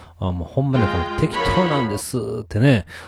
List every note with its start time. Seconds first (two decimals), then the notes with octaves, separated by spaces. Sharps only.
0.73 G#3 F4 G5
1.33 D#3 F3 F#4 C#5 B5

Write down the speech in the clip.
あもうほんまね、この適当なんですってね、